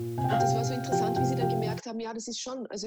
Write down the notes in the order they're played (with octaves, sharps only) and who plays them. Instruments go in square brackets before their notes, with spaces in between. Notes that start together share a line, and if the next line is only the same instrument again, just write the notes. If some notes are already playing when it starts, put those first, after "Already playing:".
Already playing: [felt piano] A#2
C3 G#5
G5
F5
C3 G4 G5
C3
F3 G4 G5
C3 G4 G5
F3 G4 G5
F3